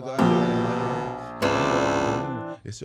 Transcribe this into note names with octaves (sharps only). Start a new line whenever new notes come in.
A#1 B2 F3 A#3 G4
C#2 E3 C4 D4